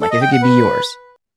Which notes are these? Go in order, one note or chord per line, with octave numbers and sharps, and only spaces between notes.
A4
D#5
G5
F#5
B4